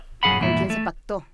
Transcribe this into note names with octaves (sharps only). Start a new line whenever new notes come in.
F#2 A#3 G#4 F5 F#5 B5
E2 A#2 E4
A3